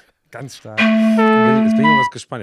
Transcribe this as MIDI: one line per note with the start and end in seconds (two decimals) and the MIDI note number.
0.79 1.94 57
1.18 1.61 69
1.84 2.06 83